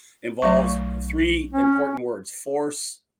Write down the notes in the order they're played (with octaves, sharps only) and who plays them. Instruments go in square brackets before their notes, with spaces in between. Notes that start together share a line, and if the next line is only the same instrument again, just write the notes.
[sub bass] B1 [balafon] F#3 A3 C#6
[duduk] C#4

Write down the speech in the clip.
involves three important words force,